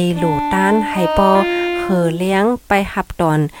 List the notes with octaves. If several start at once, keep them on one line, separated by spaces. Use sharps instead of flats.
D4
D#4
F4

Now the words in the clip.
หลูต้านไฮปอเขอเลี้ยงไปหับตอน